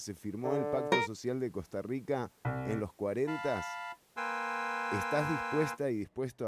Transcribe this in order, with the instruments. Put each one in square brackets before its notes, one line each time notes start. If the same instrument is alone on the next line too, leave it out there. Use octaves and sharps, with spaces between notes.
[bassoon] D3
[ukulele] A#4
[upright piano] C2
[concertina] F5 A5 B5
A#3 B4 G5 G#5 C6 E6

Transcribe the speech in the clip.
se firmó el Pacto Social de Costa Rica en los 40? ¿Estás dispuesta y dispuesto